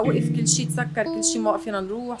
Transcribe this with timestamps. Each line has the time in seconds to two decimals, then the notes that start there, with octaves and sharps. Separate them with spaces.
0.04 D3 E3 A#3
1.06 E4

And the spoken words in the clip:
وقف كل شيء تسكر كل شيء ما فينا نروح